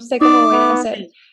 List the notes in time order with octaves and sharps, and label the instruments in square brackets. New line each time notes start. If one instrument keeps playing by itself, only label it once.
[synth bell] D#4 [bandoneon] D5 [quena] D6
[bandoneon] B3